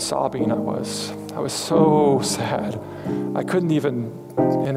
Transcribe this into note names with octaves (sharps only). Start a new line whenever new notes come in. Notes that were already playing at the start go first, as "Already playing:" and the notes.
Already playing: C2
G#2 D#3 A#3
G1 G2 F3 G#3 D#4
C3 G3 D4 F4 G#4
C3 F3 C4 D#4 G4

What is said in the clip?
sobbing I was. I was so sad. I couldn't even in-